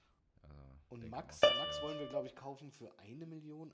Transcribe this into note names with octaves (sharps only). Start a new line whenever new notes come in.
D5